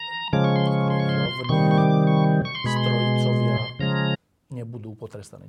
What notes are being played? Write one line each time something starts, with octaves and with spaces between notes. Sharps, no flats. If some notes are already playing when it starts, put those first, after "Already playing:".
Already playing: A#5
C#3 F3 G#3 D6
C#6
C6
C#6
C6
C#6
C6
C6
C3 D#3 G3 C#6
C#6
D6
C#6
C#6
C6
B2 G#3 B5
C6
C#3 F3 G#3 A#5